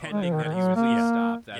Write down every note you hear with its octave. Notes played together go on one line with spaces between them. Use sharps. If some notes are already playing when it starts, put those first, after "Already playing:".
G#3
F3
D#3
D#3
F#3
A#3